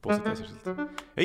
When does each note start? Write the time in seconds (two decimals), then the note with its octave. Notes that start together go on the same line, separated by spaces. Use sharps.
0.09 G#3
0.25 A3
0.66 F#3
0.78 D4